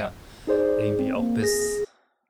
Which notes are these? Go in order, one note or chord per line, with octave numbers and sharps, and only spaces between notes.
D#4 G#4 C5 D5
C4
A#3
G#4 A#6